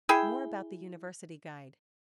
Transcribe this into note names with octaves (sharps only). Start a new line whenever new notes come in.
E4 G#4 E5 G5